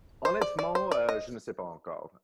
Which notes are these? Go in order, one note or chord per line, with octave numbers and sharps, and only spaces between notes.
C5
D5
D5
C5
D5
D#5